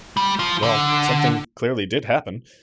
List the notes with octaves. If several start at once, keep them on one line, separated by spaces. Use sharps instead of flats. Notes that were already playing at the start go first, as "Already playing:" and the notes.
G3
F3
D3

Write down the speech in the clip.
Well, something clearly did happen,